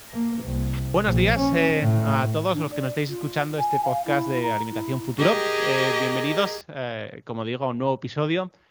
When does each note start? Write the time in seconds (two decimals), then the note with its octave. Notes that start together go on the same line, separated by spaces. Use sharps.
0.14 A#3
0.44 C2
1.05 A#1
1.38 C#4
1.81 A2
2.54 D4
2.71 D5
3.09 F4
3.59 G#5
3.85 F5
4.06 E4
4.43 A#5
4.71 E4
5.18 G4 G#4 A#4 D#5